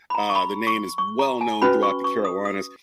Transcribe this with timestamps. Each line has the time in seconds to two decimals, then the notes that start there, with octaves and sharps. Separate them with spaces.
0.10 B5
0.15 A#5
0.30 C#6
0.35 B5
0.67 C#6
0.98 C#6
1.19 A#5
1.41 G#5
1.62 C#4 F#4 B4 B5
1.83 C#6
2.04 C#6
2.25 D#6
2.45 D#6